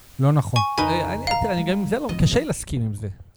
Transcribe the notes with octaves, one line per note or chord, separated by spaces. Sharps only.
G#5 C#6
F2 C#3 D#4 A#4 B4 G#5
F5 A#5
G3 G#3
F3 C4 D#5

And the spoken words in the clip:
לא נכון. אה, אני, תראה, אני גם עם זה לא... קשה לי להסכים עם זה.